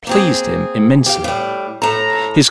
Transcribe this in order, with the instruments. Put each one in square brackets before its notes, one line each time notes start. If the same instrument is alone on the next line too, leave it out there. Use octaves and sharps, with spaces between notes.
[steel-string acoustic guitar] A#3 C4 G#4
G4 F5
A2 G3
[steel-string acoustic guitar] A2 A4 [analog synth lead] A#5